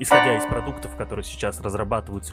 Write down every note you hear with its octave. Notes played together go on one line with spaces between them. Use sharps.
D4 C5 D5 F#5 A#5 B5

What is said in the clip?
исходя из продуктов, которые сейчас разрабатываются